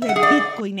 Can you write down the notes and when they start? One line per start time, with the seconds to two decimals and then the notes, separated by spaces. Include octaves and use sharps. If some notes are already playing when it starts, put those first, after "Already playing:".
0.02 E5
0.09 F#5
0.16 G#4
0.23 D5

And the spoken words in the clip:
de Bitcoin